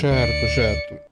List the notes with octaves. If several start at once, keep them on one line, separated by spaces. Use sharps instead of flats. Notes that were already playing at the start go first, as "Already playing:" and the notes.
D2 D5 C#7